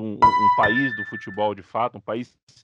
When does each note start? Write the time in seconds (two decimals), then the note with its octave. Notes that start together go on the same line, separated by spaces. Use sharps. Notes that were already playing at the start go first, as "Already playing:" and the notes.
0.22 B5
0.63 A6